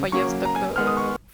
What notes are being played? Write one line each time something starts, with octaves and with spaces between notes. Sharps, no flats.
C#3 F#3 A#3 C#6
A#5
G#5
D#3 G#3 B3 F6
D#6
C#6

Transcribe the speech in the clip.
поездок э,